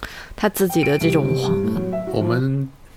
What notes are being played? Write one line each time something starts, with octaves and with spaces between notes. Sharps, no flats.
G5
D7
C2
C3
G2
A2
F#3
E5
F#4
F3